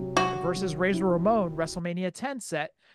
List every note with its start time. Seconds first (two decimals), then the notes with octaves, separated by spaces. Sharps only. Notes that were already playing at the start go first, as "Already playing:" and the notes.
Already playing: C3 F#3
0.17 F#3 F#4
0.55 F#3
0.93 E4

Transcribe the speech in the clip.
versus Razor Ramon WrestleMania 10 set